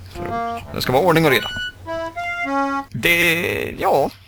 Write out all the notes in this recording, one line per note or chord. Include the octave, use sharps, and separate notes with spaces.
F3
A#3
D2
F#2
G#3
F#6
E4
F5
C#4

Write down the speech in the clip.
För det ska vara ordning och reda. Det, ja,